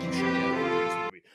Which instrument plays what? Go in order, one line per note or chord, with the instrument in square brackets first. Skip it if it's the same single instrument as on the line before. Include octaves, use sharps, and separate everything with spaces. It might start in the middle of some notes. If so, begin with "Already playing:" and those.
Already playing: [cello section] F2 E3 G3 C4
G4 B4
F4 A4